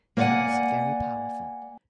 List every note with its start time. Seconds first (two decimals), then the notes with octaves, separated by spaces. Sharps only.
0.17 A#3 C5 D5 F5 F#5 G#5